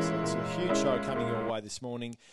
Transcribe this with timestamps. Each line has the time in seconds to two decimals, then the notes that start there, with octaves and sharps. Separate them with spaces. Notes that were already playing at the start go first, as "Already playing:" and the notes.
Already playing: A#2 E3 G#3 C#4 E4
0.23 A#2
0.69 G#3 C#4 E4
1.16 A#2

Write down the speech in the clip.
So it's a huge show coming your way this morning.